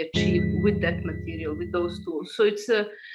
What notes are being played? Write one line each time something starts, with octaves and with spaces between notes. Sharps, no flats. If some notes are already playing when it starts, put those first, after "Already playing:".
E2 G#2 D3 F3 G#3 B6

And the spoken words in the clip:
achieved with that material with those tools. So it's a